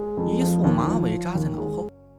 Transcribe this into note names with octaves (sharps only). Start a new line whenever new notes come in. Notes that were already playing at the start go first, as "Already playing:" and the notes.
Already playing: G#3
F2
F3
D#2
F3
F3
D#2
G#3